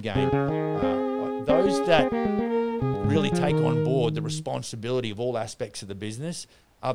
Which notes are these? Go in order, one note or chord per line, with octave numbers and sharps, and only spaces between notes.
C3 G#4
C#3
D#3 G#4
C4
C4 G#4
C#4
C4
A#3 G4
G#3
A#3
A#4
C3 G#4
G2
G#2
G3
F3
D#3 A#4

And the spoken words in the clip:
game. Uh, uh, those that really take on board the responsibility of all aspects of the business are